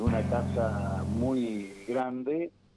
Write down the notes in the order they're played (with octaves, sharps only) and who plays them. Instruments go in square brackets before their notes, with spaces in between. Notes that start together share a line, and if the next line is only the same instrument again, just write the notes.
[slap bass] F2 C3 G3 A3